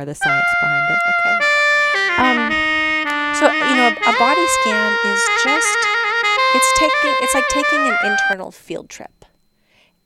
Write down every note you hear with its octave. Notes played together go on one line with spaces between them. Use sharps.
G5
F5
D5
G4
F4
D#4
D4
D#4
D4
D#4
D4
D#4
G#4
C5
A#4
G#4
A#4
G#4
A#4
G#4
A#4
G#4
A#4
G#4
A#4
G#4
C5
C5
D5
C5
C5
D5
C5
D5
D#5
F5
G5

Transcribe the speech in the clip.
of the science behind it? Okay. Um, so you know, a, a body scan is just it's taking it's like taking an internal field trip